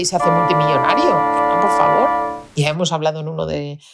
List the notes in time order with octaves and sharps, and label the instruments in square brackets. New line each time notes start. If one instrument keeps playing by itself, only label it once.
[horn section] A2 D3 D4 D5 F5 B5